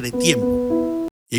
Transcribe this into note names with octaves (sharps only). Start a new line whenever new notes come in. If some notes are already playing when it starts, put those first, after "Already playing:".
B3
B3
E4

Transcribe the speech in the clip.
de tiempo y